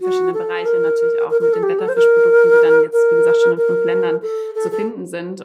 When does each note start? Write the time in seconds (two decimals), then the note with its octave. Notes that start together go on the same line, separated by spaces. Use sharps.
0.01 F#4
0.34 A4
0.65 A#4
1.30 A#4
1.41 A#4
1.53 A4
1.63 G4
1.79 A4
1.89 C5
1.96 A#4
2.93 A#4
3.57 A#4
4.22 A4
4.55 A4
4.71 A4